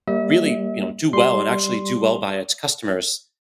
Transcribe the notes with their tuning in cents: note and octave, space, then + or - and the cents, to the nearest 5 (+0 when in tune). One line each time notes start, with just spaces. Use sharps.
G3 +0 A#3 +0 E5 -40
G3 +0 C6 +0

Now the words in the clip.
really, you know, do well and actually do well by its customers,